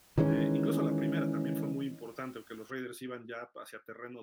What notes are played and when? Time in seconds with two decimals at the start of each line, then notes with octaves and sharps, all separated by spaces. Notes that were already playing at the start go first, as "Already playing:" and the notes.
0.18 D#3 E3 G#3 C#4